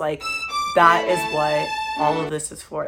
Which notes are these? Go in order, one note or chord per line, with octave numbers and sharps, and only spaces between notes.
E6
D6
A3 E4 A4 B5
A5
A3 D4 F#4 A4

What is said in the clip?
Like, that is what all of this is for.